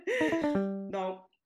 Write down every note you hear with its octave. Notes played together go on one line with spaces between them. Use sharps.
D#4
E4
D4
G3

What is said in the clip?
Donc,